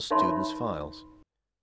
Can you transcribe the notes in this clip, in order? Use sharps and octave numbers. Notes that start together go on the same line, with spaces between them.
D#4 B4 C#5 E5 B5 C6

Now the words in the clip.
students' files.